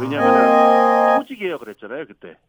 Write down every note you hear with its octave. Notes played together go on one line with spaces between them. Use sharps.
A#3 C4 D#5 G#5